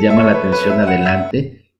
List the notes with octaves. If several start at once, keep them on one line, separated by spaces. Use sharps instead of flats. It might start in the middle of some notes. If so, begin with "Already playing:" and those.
Already playing: A4
E5
C#5
B4
B4
E5
F#5
E5